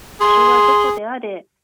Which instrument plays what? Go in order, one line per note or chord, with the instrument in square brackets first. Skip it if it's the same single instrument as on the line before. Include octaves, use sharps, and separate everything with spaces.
[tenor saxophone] G#4 [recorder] C6